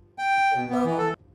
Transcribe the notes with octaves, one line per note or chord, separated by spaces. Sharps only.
G5
B2
B3
E3
A4